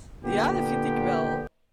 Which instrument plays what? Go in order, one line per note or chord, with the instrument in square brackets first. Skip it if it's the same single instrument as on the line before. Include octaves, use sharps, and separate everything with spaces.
[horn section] A#2 D3 B3 G4 G5